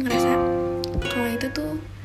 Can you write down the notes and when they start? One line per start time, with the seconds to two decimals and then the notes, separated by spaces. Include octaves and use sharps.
0.10 F3 C4 D5 D6
1.02 B4 C#5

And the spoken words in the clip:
ngerasa kalau itu tuh